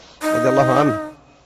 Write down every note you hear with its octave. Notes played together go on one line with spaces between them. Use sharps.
D#4